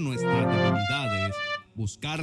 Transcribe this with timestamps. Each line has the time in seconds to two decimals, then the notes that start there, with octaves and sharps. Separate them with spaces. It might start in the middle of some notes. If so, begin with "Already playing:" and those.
0.14 C3 F3 A#4
0.43 D5
0.71 F5
1.00 E5
1.29 D5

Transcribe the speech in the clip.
nuestras debilidades, buscar